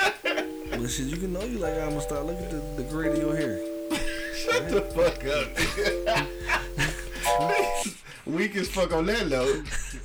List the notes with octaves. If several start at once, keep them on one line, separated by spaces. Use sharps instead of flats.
D#4 F#4 A#4
B4 D5 G5
E4 A4 D5
E4 A4 D5 G5
F4 A4 C5
B4 D5 F5 G#5 B5